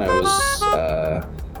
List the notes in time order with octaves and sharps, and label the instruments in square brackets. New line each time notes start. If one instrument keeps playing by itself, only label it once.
[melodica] C5
G4
C#5
G#4